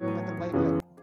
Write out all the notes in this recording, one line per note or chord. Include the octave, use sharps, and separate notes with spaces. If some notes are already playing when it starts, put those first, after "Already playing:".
Already playing: A2 F#3 B3 C#5
F#2 C#3 E3 G#3 B3